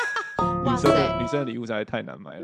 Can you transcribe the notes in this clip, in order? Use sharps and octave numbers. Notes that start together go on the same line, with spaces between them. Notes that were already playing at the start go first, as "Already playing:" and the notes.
G#6
D1 F3 A#5 D#6
E4 C#5 D5 E5 E6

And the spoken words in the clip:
女生的女生的礼物实在太难买了。